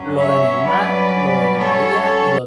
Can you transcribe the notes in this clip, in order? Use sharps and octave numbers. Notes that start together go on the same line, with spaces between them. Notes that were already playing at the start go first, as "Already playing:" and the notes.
Already playing: G2 F#3 C#4
C#5 E5
B4 D5
A4 C#5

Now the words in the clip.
lo de Neymar, lo de Di María y lo